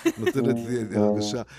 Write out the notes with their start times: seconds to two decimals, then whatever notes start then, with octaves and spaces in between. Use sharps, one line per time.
0.36 A#2
0.93 G#2